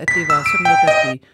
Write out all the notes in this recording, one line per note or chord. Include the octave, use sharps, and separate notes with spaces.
B6
E6
D7
G5
D#5